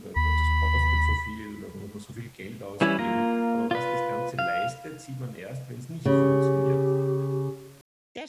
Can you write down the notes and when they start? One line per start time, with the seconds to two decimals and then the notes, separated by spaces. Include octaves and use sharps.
0.16 D#2 B5
2.81 E3 G3 C#4 E4
2.99 A#3 F4 A#5
3.71 F4 B4
4.39 F5
6.06 C#3 G4